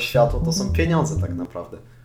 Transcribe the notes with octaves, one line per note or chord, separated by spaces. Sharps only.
C#3
F1
E3
G3
E2
E3
D#3
F#2
C4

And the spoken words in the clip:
światło to są pieniądze tak naprawdę,